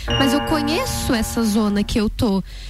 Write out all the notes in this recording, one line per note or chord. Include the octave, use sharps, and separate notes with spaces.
A#2 F7